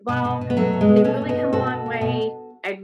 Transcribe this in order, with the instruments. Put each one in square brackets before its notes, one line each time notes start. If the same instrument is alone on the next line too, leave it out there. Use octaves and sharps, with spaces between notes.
[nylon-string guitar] B2
B2
B2
B3
B2 F#3 A3
B2
G#3 B3
B2
B2 A3 C#4
B2
B3 D#4
B2
B2 F#4 A4
B2
B2
B2